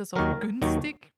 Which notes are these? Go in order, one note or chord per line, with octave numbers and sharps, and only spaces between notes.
D#2 D#3 F#3 A#4
D#2 D#3 F#3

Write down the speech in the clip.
das auch günstig,